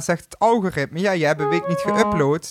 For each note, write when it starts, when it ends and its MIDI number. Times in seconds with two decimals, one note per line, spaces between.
1.39 1.57 68
1.63 1.82 73
1.85 2.17 56